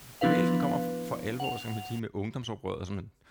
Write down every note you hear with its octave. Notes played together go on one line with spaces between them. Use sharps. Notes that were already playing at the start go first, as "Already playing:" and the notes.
F3 B3 D4 E4 B4 F5
F#5 F7